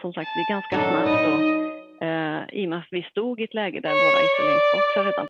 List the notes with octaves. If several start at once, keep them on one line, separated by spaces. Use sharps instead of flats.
A5
F#3 D4 D#4 A4
D#4 B4 D#5
C#5
D5